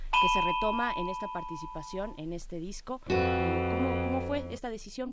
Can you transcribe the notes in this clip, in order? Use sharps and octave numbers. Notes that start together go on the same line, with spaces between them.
A5 B5 D#7 E7 G7
F2 F#4 A4 B4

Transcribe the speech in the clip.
que se retoma en esta participación, en este disco. Eh, ¿cómo, ¿Cómo fue esta decisión?